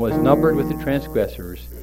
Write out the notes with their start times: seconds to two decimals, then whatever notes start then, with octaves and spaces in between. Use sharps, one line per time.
0.10 D#3 F3 A#3 F4 A#4 D#5